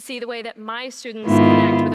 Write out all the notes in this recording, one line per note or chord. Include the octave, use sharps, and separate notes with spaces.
G#2 D#3 B3 E4 F4